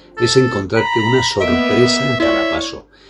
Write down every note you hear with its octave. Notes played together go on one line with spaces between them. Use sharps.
A4
A#5 B5
A#3 B3 D#5 E5 D7
E4 C#5 D5 E5